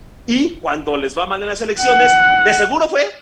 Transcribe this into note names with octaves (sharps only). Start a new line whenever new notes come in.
F#5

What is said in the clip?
Y cuando les va mal en las elecciones, de seguro fue,